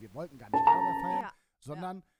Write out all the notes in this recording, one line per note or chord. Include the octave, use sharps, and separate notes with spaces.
A5
A#5